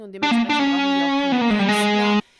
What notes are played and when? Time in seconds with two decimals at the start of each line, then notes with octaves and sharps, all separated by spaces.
0.23 D4
0.31 A#3
0.49 D4
0.59 C#4
1.32 B3
1.41 A#3
1.50 G#3
1.59 G3
1.69 G#3